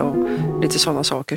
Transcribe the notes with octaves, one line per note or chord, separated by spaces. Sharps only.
B3
F4
G#4
D#3
F#4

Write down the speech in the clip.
och lite sådana saker.